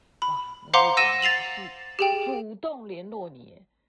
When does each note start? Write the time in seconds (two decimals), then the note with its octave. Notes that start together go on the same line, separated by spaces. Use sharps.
0.22 B5
0.74 C5 F5 F#5 A#5 C6 D6
0.97 F#5 E6 A#6 D#7 E7
1.22 A6 C7 F7 F#7
1.99 G4 G#4 G5